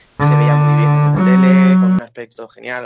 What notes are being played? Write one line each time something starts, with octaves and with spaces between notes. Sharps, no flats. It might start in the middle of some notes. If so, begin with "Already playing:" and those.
D3
F#3